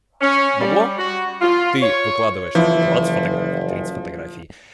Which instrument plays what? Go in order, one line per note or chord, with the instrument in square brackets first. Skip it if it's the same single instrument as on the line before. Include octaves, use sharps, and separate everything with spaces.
[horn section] C#4
G3
F#4
F4
C#5
[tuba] F#1 [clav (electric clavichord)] E3 E4 [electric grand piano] F3